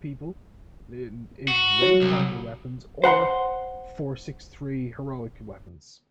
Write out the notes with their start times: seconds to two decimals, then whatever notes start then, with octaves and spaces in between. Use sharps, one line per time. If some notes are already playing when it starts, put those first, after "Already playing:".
1.48 F#4
1.82 F#3
2.02 C2
3.04 C5 F#5 A#5 C6